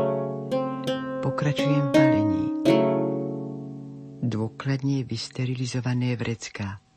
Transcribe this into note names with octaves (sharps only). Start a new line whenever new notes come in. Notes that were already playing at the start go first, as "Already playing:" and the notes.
Already playing: C#3 F#3 A3 C#4
C4
C4
C#4
D#4
C#3 F#3 A3 E4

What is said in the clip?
Pokračujem v balení. Dôkladne vysterilizované vrecká